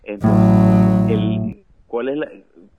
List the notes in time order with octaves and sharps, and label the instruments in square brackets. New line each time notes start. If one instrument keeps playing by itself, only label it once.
[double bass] A1 F#3 [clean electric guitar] A2